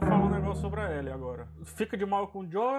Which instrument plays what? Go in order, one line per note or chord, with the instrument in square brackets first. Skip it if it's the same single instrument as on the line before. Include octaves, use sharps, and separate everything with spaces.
[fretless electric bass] D#2 [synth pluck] F#3 G3